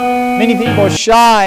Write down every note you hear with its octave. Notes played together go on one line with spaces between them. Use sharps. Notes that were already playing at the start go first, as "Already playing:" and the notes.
Already playing: B3
G#2 D#3 A#3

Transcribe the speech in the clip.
Many people are shy